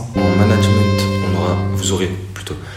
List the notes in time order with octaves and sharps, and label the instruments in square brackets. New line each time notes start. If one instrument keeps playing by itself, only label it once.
[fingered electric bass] G2 [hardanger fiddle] C5